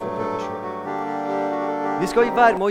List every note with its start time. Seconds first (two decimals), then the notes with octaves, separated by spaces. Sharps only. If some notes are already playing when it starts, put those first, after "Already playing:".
Already playing: G2 F#3 A3
0.18 A4
0.40 G4
0.62 F#4
0.84 D3 G3 A#3 D4 G4
1.07 G4
1.29 G4
1.51 F#4
1.61 G4
1.67 A4
1.84 G4
2.00 F#4
2.18 D3 G3 C4 D#4 G4
2.33 G4